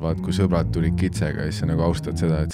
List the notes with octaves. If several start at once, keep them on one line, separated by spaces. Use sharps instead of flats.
F#2
A1
F2
G#2
C#3
D#3
E2